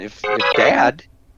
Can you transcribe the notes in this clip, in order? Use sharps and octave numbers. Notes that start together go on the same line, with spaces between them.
G#4 C5 F#5
B4 C#5 G#5 B5 D#6 E6
A4 C5 D5 F5 F#5
C#4